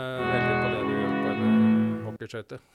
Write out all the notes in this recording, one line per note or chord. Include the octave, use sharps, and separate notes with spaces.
E2 B2 G#3 F#4
C#3 E3 G#3 F#4
A2 E3 A3